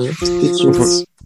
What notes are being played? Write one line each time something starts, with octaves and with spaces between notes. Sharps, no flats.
F3
F3